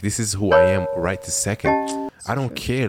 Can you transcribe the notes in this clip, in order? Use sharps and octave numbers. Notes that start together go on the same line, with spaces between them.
A#4 C5 C#5 A5 B5
C#4 G4 D#5 A5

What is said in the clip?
This is who I am right this second. I don't care.